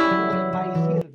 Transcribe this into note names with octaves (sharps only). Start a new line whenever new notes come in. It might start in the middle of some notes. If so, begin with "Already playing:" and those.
Already playing: G3 C#4 E4
F#3
F#3
F#3
E3